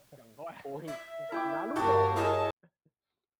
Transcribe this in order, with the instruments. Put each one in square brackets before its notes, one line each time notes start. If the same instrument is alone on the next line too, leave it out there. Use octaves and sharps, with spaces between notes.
[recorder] E5
[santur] E4 G5 D6
[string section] G1 A#3 A#4 [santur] F#4 G4 [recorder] A5
[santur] E4 G#4 A#4 [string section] C#5 A5 [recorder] D#5